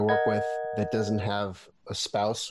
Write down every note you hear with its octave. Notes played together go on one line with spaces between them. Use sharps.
A#4 D#5 F#5 G#6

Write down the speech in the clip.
work with that doesn't have a spouse